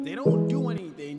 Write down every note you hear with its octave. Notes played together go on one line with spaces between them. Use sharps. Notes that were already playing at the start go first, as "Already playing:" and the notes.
Already playing: C#4
E3 G#3